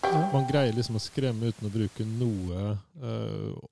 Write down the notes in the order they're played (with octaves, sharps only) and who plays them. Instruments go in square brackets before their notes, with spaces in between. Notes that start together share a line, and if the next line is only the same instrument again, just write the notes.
[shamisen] G4 G5